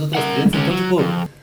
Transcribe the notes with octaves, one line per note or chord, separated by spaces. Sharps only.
A#4 F#5
G#3 C#4
F#3
F2